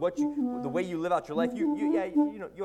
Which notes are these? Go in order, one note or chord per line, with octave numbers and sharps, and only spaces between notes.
D4
D4
B3
A3
B3
E4
D4
D4
E4
D4